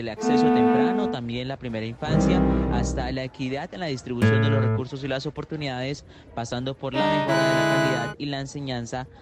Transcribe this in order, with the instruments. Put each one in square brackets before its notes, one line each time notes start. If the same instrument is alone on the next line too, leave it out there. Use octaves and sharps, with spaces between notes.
[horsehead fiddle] A3 B3
[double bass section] B1 D#3 E3 G3 C4
[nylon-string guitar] A2
[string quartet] G3 D4 D#4
[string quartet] D3 G#3 F#6 [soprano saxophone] E4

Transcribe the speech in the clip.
el acceso temprano, también la primera infancia, hasta la equidad en la distribución de los recursos y las oportunidades, pasando por la mejora de la calidad y la enseñanza,